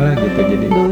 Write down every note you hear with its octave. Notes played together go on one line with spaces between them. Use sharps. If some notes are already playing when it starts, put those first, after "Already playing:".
Already playing: B1 B2 F#3
D5
D5
A4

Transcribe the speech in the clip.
lah gitu jadi gak